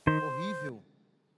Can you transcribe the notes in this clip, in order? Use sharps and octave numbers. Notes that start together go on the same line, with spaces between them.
D#3 C5